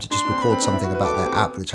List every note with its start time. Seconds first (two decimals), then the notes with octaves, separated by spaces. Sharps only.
0.11 D4 C6
0.25 D4
0.31 C4
0.41 B3 B5
0.52 C4
0.62 D4
0.73 E4
0.83 F#4
0.95 B4
1.04 A4 D6
1.14 G4
1.26 C4
1.36 B3